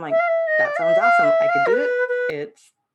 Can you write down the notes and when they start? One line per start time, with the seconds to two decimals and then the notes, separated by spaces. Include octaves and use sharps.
0.10 E5
0.19 F5
0.27 E5
0.47 D#5
0.64 D5
0.76 F5
0.82 E5
1.01 F5
1.23 E5
1.48 F5
1.66 A#4
1.72 B4
2.08 B4